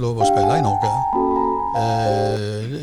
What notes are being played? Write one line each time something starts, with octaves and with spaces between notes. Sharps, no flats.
D4 G4 F5 G5
F#5 G#5
G5 A5
G#5 A#5
G5 A5
A#3 C#4 F#4 A4 A5 B5
B5
G#5 A#5
G#5 A#5
F5 G5
F5 G5
D4 G4 C5 D5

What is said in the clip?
lov å spille i Norge. Eh,